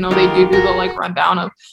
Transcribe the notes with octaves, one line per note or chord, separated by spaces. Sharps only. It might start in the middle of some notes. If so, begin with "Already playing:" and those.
D#3 E3 G#3 F4 G4 A#4
G#1 F#4 G#4 A#4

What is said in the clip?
know they do do the like rundown of